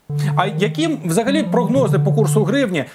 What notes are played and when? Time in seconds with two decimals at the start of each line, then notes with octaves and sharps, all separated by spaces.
0.10 D3
0.39 D#3
1.27 G3
1.47 F3
1.66 D#3
1.76 C3
1.86 D3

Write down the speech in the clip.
А які взагалі прогнози по курсу гривні?